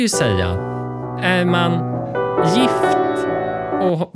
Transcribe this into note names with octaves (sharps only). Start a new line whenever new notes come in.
B1 G4 B4
B2
B2
B2
A1
G4 B4
A1 F#4 A4
E4 G4
A1 D4 F#4
A1
D4 F#4